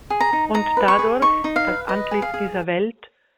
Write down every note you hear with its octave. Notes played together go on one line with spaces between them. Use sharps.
G#4
A#5
D#4
D#4 A#5
B4
C#6
G#4
D#4 C#6
D#4
F5
B4
B4 D#5
G#4
F5
G#4